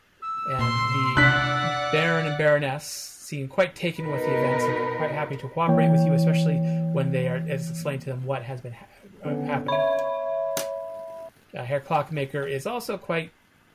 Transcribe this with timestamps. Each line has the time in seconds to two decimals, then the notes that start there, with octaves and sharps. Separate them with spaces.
0.22 E6
0.59 A#2 C6
1.17 C3 D4 D5 F#5 F#6 B6
4.00 B2 D#4 A#4 B4
5.68 E3 A#3 C#5 G5
9.25 D3 B3 C#4
9.68 C#5 E5 B5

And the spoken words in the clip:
and the Baron and Baroness seem quite taken with the events and are quite happy to cooperate with you, especially when they are it's explained to them what has been ha- uh, happening. Uh, Herr Clockmaker is also quite